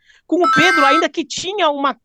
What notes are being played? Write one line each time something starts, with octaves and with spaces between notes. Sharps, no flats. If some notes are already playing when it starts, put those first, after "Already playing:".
E6
G6
C7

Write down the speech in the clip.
Com o Pedro, ainda que tinha uma.